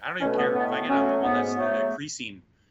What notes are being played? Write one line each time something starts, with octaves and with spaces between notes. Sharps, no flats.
B2 A3 C#4
B3
A2 B3
F#3 A3 C#4
G#2 B3
F#3 A3